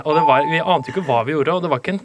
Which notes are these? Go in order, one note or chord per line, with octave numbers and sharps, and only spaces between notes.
A5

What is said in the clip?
Og det var, vi ante jo ikke hva vi gjorde, og det var ikke, en,